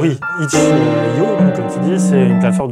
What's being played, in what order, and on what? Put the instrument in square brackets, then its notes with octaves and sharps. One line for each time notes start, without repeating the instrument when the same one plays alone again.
[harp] A5 D6 F6
[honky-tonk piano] D#3 C4 D4 [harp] A4
[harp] F#3
E5 A5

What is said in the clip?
oui, Itch.io, donc comme tu dis, c'est une plateforme